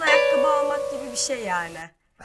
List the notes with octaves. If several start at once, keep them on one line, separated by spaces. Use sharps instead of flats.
B4 C#5 D5 A5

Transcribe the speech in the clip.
ayakkabı almak gibi bir şey yani.